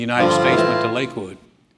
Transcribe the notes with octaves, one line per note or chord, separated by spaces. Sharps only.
G2 D3 F3 F4
A2 E3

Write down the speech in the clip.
United States, went to Lakewood.